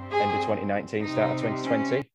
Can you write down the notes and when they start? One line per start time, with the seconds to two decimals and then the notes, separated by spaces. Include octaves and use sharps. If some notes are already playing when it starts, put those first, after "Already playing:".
Already playing: G2 G3 C4
0.11 G#4
1.03 C3 G3 C4 D#4
1.64 C#4